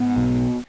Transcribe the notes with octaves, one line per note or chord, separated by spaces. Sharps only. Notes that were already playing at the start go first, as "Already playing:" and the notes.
Already playing: B3
B1 B2